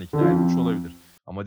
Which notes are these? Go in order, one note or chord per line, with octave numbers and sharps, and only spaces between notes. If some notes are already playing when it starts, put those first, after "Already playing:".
D3
F3
F2